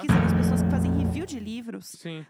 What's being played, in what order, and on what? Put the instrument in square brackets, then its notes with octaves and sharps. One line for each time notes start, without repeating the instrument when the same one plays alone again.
[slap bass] A#1 F2 D#3 A3